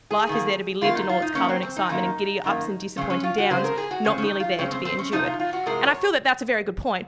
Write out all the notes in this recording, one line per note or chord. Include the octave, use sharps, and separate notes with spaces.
G#4
G#2 D#3 A#3
F#2 D#3 A#3 F4
D#4
F4
D#4
F#2 D#3 A#3 C#4
C4
C4
D#4
F#2 D#3 A#3
F#2 D#3 A#3
C#3 G#3 C4 C#4
C#4
F4
F#4
C#3 G#3 C4 C5
A#4
G#4
F#4
C#3 G#3 C4 C#4
C#4
D#4
F4
C#3 G#3 C4 C#4
C4
C4
C#4
C3 F3 G#3 D#4
F4
F4
F#4
C3 F3 G#3 A#4
C#5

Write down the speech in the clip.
Life is there to be lived in all its colour and excitement and giddy ups and disappointing downs, not merely there to be endured. And I feel that that's a very good point.